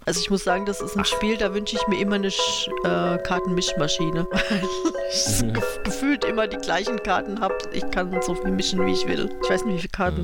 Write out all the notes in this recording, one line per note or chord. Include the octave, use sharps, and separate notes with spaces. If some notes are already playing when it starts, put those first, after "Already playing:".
G#4
B4 E5 B5
G#4
B4 E5 B5
G#4
B4 E5 B5
G#4
B4 E5 B5
F#4
C#5 E5
F#4
C#5 E5
F#4
C#5 E5
F#4
C#5 E5
C#4
G#4 B4 D#5 A#5
C#4
G#4 B4 D#5 A#5
C#4
G#4 B4 D#5 A#5
C#4
G#4 B4 D#5 A#5
C#4
F#4 B4 F#5
C#4
F#4 B4 F#5
C#4
F#4 B4 F#5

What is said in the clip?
Also ich muss sagen, das ist ein Ach. Spiel, da wünsche ich mir immer eine Sch äh, Kartenmischmaschine. Weil ich so Mhm. gef gefühlt immer die gleichen Karten habe. Ich kann so viel mischen, wie ich will. Ich weiß nicht, wie viele Karten Mhm.